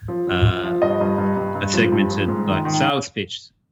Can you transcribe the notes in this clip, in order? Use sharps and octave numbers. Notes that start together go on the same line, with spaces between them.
F3
F3
F3
F3
G2 D#5
G2
G2
G2
G2
F3
G2
F3
G#2
D#3
D#3